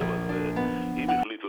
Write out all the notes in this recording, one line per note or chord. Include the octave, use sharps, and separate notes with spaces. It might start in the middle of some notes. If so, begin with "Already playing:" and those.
A#1
D4
B3
F#5